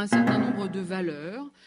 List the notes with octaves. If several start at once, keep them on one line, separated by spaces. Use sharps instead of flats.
A#2
G#2 C3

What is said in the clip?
un certain nombre de valeurs,